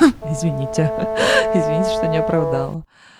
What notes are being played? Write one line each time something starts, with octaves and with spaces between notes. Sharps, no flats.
A3
A3
A3
E3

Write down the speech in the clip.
извините, извините, что не оправдала